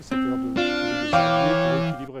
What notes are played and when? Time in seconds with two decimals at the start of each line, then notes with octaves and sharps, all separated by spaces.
0.11 C4
0.57 D4 F4
1.13 E3 C#5 F5 G5 D6